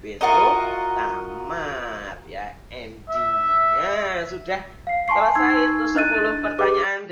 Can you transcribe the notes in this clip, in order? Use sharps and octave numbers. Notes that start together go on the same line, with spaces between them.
F4 F#4 A#4 D#5
E5
F5 C7
G#5 A5 C6 C#6 C7
D#4 E6 G#6
D4 E4 D#5 F#6 A6 D#7
G4 G#4 B4 D#5 D6